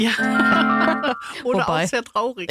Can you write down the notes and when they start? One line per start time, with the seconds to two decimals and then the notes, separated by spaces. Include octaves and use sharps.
0.09 A6
0.18 D3 A3 C4 G6
0.35 F6
0.45 F6
0.51 E6
0.69 D6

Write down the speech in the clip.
Ja. Oder Wobei, auch sehr traurig.